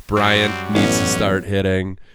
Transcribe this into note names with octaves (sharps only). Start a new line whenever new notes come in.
F#2 G3 C4 F#4
A1 F#3 B3 C#4 E4